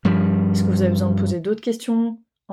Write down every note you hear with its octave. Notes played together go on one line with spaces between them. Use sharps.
G2 F3 G3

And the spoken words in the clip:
Est-ce que vous avez besoin de poser d'autres questions?